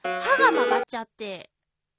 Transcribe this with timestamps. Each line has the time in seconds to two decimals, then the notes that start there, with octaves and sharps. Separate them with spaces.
0.05 F#3 F5
0.24 G3
0.38 E4 A#4 C#5
0.54 B3 G#4 B4
0.66 G#4 A#4 G5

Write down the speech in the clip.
歯が曲がっちゃって、